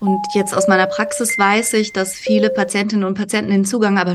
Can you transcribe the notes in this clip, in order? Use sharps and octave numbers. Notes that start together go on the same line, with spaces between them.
G#5
D5
C7
C5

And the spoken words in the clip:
Und jetzt aus meiner Praxis weiß ich, dass viele Patientinnen und Patienten den Zugang aber